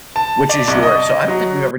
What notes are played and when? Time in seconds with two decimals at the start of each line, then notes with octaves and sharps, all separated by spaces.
0.16 A5
0.49 D5
0.68 C2
0.83 D#5
1.28 F#3